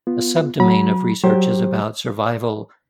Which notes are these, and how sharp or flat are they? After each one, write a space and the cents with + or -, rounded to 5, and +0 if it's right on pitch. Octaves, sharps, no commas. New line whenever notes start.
B3 +0 F4 +0
F#3 -10 B5 -40
F#3 +15 G4 +0 C5 +30